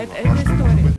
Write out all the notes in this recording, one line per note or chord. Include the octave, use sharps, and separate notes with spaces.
F1 C#2 E3
A#1 C3
G#1 D2 D#3 F3